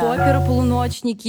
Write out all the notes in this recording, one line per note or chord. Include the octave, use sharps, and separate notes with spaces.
F2 C#3 F#5 F6